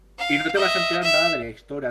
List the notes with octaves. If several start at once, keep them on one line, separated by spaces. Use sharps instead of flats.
F5
D#5 E5
E5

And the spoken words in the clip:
Y no te vas a enterar nada de la historia.